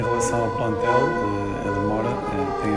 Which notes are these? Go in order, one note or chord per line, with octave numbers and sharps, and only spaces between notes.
A#2 B4
A#3
A#3
A#2 B4
A#2
A#3
C#3 B4
G3
G#4
G4
C#3 G#4
G#4
A#3 G4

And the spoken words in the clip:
relação ao plantel, eh, a demora eh, tem